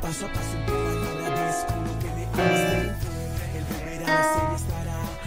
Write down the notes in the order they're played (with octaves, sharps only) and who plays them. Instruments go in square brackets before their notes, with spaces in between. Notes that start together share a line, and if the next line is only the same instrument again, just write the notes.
[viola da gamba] C#4 E4
[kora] G#4
F4 G#4
[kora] B2 F3 C#4 [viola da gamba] D#3 E4 D5
[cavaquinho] D#4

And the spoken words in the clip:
paso a paso en tu palabra descubro que me amas. Dentro, el volver a nacer y estará